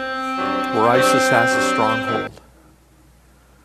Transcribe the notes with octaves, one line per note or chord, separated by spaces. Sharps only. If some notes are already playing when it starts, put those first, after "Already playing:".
Already playing: C4
G2 F#3
G2 F#3 C4
G2 F#3
D#3 F#3 C4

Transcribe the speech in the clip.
where ISIS has a stronghold.